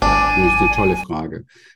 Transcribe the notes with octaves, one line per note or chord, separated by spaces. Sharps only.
G#1 D4 G#5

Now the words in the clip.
Das ist eine tolle Frage.